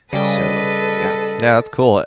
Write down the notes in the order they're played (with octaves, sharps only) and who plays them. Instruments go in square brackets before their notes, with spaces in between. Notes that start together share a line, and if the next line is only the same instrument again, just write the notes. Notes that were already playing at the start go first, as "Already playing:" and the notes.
[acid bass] C#3 [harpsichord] G3 G4 [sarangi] A4 [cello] B4 D#5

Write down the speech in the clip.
So yeah, Yeah, that's cool.